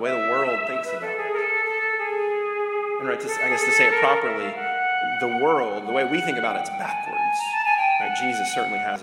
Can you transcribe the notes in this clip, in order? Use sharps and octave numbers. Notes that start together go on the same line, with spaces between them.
E5
E5
B4
A4
G#4
A#4
A4
A4
G#4
A4
G#4
A4
A#4
A#4
E5
F5
F#5
F#5
G5
A5
G#5
A5
G#5
A#5
A5
G#5
G5
F#5
F#5
F#5